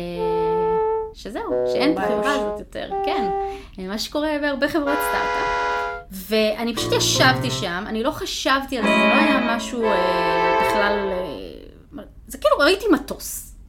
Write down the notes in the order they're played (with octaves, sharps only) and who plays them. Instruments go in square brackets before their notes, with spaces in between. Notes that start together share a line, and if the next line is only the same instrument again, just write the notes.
[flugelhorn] A4
[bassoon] B2
G#3
G4
[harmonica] G#4 B4 F5
[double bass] A#1 [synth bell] D#4 F4 D5
[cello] C3 [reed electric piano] C5 [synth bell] C6 E6
[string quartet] G#3 A3 C#4 E4 D#5
E4 G4 A4 C5